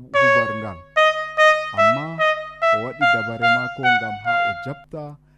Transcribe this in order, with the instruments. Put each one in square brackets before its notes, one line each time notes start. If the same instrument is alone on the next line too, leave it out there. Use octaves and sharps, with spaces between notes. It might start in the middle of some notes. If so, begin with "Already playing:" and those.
[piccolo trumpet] C#5
D#5
D#5
E5
D#5
E5
F5
F5
F#5
F5